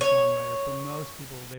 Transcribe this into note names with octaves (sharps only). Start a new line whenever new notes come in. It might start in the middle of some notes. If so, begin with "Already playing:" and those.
C#5